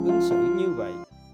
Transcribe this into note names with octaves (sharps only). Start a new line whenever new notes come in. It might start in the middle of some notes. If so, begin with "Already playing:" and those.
Already playing: C#2 C#3 F3 G#3
F4
F4